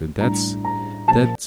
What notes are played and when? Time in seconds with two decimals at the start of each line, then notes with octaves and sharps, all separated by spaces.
0.20 A2 G3 D4 A#5
0.65 A#5
1.08 A#2 F3 A#3 A5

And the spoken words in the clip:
and that's that's